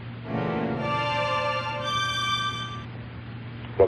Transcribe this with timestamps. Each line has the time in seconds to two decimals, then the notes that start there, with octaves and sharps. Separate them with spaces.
0.25 A#2 C#3 E3 A3 A#3 F#4
0.77 C5 D5 A5 F6
1.79 D6 G6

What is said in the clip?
Да